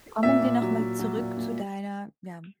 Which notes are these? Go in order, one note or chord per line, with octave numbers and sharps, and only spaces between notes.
A#2 E5
A#2
F#3
F#3
F#3
A#2
A#2